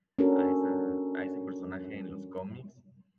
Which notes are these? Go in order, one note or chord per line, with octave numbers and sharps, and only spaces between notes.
C#4 D4 F#4 A4 A#4